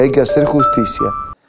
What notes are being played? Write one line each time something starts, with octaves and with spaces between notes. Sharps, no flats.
G#4
D5
E6
D6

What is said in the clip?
hay que hacer justicia,